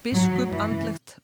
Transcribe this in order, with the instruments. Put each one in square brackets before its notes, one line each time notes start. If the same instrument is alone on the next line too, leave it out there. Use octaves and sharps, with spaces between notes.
[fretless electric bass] G#2 [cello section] F#3
[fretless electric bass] E3 A3
[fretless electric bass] F#2 [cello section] E3
[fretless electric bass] C#3 G#3 C#4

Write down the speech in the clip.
biskup andlegt